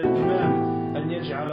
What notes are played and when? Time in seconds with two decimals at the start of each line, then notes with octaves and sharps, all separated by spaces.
0.03 B2 A3 C4 E4 F#4
0.22 G4
0.42 A2 E3 B3 E4 G4